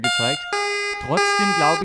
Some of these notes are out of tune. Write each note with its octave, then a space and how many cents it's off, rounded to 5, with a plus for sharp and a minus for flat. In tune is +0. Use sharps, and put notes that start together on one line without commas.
F5 +20
G#4 -30
G#4 -45